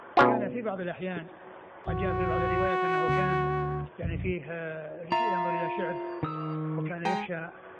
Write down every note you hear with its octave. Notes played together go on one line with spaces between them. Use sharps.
B2 C#4 F4
A#1 F#2 E3 F#4
D2 D3 C4
A#1 F2 C#3
F4 E5 A#5
D#3 D#6 E6
G#3 G5 G#5 A#5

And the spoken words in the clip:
كان في بعض الأحيان قد جاء في بعض الروايات أنه كان يعني فيه ينظر إلى شعب وكان يخشى